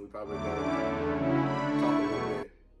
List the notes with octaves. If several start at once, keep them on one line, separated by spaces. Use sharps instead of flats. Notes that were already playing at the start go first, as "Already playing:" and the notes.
E2 D3 F#3 A3 D6
D3 A3 C#4 E4 D6
E2 D3 A3
C#3 F#3 C#4 E4
D3 A3 D4 B5
D3 A3 E4 C#6
E2 B2 A3 C#6